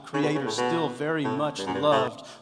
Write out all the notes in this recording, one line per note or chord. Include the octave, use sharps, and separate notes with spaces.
C#3
B2
C#3
A2
B2
A2
G2
F#2
G2
A2